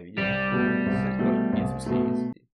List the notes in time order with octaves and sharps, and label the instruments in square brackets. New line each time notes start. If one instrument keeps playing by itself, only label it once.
[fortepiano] C2 [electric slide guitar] G3
[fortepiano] B2 A3
C2
B2 A3
C2
B2 A3